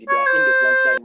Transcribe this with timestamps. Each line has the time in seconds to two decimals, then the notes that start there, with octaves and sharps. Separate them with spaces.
0.09 C#5
0.27 C5